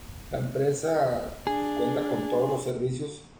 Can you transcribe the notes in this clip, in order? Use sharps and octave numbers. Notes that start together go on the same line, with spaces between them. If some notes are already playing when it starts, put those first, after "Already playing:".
D4 G#4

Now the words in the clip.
la empresa cuenta con todos los servicios,